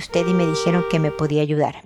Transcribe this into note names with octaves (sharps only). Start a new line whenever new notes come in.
G4 A#4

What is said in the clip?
usted y me dijeron que me podía ayudar.